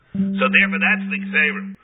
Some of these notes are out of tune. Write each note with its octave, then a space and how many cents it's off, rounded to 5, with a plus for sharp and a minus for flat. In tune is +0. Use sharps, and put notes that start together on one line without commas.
G3 -10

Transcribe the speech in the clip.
So therefore, that's the gzeira.